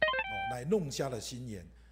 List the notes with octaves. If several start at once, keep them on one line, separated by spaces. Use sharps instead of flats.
D#5
C6
C5
A5
G5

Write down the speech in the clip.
哦，来弄瞎了心眼，